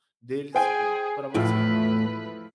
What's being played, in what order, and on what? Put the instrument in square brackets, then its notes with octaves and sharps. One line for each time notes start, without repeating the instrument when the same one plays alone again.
[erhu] G#4 [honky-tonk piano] C5 G5 G#5
[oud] E2 A2 [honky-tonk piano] F3 E4 F4 [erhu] B4